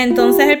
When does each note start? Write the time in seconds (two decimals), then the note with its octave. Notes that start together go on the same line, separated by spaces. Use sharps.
0.11 F4
0.19 G4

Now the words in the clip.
entonces el